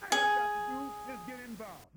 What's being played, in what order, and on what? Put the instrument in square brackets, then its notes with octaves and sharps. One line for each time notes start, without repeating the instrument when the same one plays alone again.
[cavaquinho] G#4